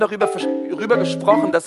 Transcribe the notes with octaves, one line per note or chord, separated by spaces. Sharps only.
G4 A4 D#5 F#5 G5
C#4 D#4 C5
G#4
E3 C4 G#4 C5 C#5 D#5
D4 D#4 E5